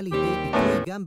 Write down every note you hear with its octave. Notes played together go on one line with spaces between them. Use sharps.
D#2 G3 C4 G4
A2 G#3 A3 B3 C#4